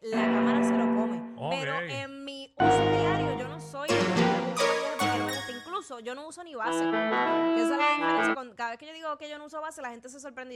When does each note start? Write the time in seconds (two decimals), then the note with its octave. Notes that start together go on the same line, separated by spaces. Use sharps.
0.13 A3 A#3 G4 B4
2.60 G#1 G#2 F4 A#4 F#5
3.88 G#1 A#3 F4 C#5 E7
4.01 F#3
4.16 F3 A#3 G4 B4
4.57 A#4 C#5 D#5 B5 D6 D#6
4.99 G#2 F#5 C#6
5.29 G#6 A#6
6.65 E3
6.92 A3
7.11 B2
7.25 E4
7.79 D4
8.00 E3
8.17 A2